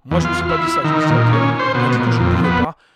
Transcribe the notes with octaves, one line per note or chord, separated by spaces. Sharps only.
E2
F4
E4
D#3
A#2
C#4
C5
B2
A#2
F2
B3